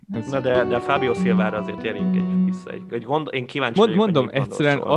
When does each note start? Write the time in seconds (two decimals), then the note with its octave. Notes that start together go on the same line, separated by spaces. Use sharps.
0.14 D4
0.34 D4
0.54 F#4
0.75 F#4
0.96 G4
1.17 F#3
1.37 E4
1.58 E4
1.78 B3
1.99 F#3
2.19 F#3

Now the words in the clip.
Ez... Na de, de Fábio Szilvára azért térjünk egy vissza. Egy, egy gond, én kíváncsi Mond, vagyok, Mondom, egyszerűen szóval.